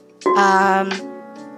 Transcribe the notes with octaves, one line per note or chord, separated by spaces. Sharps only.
F#4